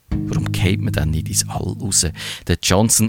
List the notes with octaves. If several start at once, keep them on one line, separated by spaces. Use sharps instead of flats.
G#2 D#3